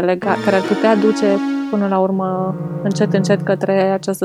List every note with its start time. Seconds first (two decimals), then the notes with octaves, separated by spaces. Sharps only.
0.23 A#2 A3 D#4 A#4 A6
0.64 C#4 E4 F#4 C#5
2.08 D3 D#3 F3 F#3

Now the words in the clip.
legat, care ar putea duce până la urmă încet, încet către această